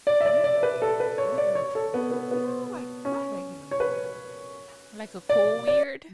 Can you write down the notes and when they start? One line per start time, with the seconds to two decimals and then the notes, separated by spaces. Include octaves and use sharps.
0.07 D5
0.21 E5
0.26 D5
0.44 D5
0.63 B4
0.82 A4
1.00 B4
1.18 C#5
1.38 D5
1.55 C#5
1.75 A4
1.94 B3
2.11 B3
2.31 B3
3.05 C#4
3.71 C#5
3.80 B4
5.29 D5
5.67 D5